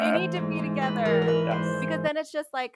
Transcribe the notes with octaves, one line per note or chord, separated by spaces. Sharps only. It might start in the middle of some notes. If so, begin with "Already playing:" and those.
Already playing: A3 C5
E3
G#2
G#2
G#2 B4
E3 A#4
A#4
G#2 B4
G#2 C5
E3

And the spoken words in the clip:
they need to be together yes. because then it's just like